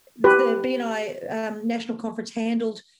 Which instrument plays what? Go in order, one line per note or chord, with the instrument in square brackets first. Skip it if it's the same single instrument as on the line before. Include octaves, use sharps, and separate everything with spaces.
[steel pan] G4 B4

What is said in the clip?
the BNI um, National Conference handled